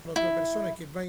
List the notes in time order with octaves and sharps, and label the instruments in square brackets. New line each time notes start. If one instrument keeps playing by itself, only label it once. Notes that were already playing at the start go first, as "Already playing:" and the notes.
[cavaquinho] E4